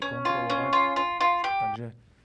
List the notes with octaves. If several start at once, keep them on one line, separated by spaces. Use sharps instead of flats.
C#4
F4
C#4
F4
F4
F4
G4